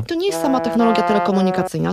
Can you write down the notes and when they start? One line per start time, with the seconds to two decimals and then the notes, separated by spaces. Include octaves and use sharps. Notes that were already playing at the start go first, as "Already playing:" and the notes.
0.29 E3
0.79 F3
1.31 F#3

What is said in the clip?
To, to nie jest sama technologia telekomunikacyjna.